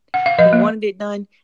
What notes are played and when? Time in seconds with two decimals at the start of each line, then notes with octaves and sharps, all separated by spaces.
0.14 F#5
0.26 F5
0.38 F3 D#5
0.53 A#3